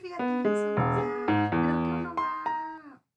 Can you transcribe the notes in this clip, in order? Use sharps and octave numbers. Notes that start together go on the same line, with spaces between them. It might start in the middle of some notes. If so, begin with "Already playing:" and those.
B3
G#3
E1
G#4
G#2
E2
C6
A#5